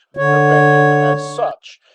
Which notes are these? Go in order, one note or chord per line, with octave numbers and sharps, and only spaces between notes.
D3 C#5